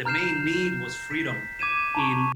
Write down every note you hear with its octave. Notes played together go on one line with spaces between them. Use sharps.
A#5 F6 G6 C7 E7
B6
D6 G#6 D#7 E7
A5 A#5 C#6